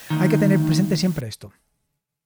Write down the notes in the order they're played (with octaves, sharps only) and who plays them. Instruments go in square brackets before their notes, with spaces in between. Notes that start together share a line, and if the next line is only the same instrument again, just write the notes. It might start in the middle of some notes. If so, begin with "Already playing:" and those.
[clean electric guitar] D2 D#3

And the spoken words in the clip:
hay que tener presente siempre esto.